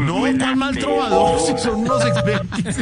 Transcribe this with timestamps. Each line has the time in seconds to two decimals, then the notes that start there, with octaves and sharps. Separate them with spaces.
0.13 C4
0.88 D4 A#4 G5
1.11 A#4 B4 E5 G5 G#5
1.89 B2 D5 D#6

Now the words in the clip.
No, ¿cuál mal trovador? Si son unos expertos.